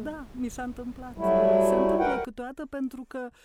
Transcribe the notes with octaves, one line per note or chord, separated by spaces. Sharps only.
F#3 G3 A3 E4
A#4 B4 F#5 G5